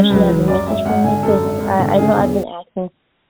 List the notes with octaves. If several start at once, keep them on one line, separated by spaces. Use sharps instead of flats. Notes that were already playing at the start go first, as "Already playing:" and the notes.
Already playing: C#4
C#2 B4
F#3
F#2 D5
G#1 E5
G#1 F#5
D3 G#5
F#2 A4
G#1
G#1
D3
C#3 G#4
E2